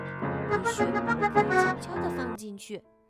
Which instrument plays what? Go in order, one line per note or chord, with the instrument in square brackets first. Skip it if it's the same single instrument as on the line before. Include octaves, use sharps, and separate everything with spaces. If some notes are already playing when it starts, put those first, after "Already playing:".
Already playing: [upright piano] F#1
F2 C#3 G#3
[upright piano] B1 [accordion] G#4
[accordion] A#4
[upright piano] B2 A#3 C#4 F4 [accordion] G#4
[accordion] G#4
[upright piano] D#2 [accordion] A#4
[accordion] G#4
[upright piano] C#3 G#3 B3 [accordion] G#4
[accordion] F#4
[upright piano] F#1
F2 F3